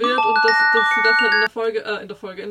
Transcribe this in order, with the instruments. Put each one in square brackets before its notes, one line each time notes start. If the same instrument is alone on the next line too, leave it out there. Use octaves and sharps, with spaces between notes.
[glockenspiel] D6
A5
F#6
A#6
F#6
D6
C#7
F#6
F7
G#6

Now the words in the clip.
wird und dass, dass sie das halt in der Folge, äh, in der Folge, in